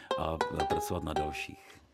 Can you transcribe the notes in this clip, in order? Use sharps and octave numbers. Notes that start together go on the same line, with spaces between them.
C5
B4
G4
G#4
G4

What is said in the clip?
a eh, pracovat na dalších.